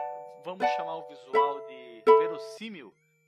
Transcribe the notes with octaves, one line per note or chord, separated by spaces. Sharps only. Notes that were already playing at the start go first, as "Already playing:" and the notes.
Already playing: B4 D5 F#5 A5
B4 D5 F#5 A5
A4 E5 B5
A4 E5 B5